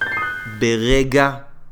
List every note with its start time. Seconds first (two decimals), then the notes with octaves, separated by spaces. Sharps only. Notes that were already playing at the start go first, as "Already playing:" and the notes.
0.01 G6
0.07 A6
0.12 C7
0.17 D#6
0.22 F#6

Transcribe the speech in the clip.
ברגע